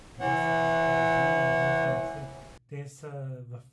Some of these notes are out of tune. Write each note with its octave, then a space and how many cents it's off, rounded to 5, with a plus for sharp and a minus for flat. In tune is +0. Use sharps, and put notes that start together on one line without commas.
E3 +0 C#5 -45 F#5 +0